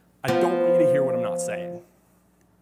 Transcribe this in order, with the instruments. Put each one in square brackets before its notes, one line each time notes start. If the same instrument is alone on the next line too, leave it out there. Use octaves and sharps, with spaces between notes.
[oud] F3 B3